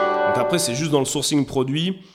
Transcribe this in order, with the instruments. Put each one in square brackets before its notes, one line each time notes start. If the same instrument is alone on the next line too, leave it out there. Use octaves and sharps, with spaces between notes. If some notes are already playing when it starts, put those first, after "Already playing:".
Already playing: [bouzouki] A2 G3 D4 F#4